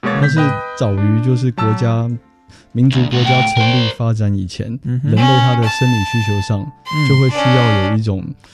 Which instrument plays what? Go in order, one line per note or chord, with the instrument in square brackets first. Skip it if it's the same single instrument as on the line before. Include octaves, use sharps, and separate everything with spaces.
[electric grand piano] B2 G#3 A#3 C#5 A6
G6 B6
B4 D#5 G5
D4
F#3 A5 E6
[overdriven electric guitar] D2
A2 F#4
[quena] G5
[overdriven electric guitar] A#4 C5
[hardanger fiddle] C#4
A5
C6
C#4 D4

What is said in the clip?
它是早于就是国家民族国家成立发展以前，人类他的生理需求上就会需要有一种。